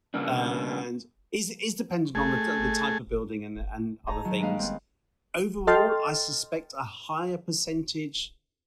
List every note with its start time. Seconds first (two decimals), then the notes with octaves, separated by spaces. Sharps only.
0.14 C#3 G3 A#3 B3 D4
2.15 A3 G#4
4.07 D#4 G#4 A5 A#5
4.25 D#3 F#3
4.39 G3 G#3 A#3 B4 D#5 F5
4.59 B3 C4
5.67 A4 D#5 G5 C6 F6 A6